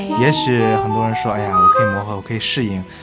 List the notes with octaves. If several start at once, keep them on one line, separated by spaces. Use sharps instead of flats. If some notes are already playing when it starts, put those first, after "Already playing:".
D#4
A5
G4
A5
F#5
G4
D#6
C5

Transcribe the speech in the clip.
也许很多人说，哎呀，我可以磨合，我可以适应，